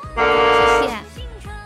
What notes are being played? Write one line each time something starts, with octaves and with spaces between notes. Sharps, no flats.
B2 D3 A#3